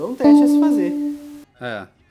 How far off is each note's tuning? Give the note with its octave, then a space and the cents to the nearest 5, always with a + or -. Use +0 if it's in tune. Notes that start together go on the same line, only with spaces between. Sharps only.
D4 -10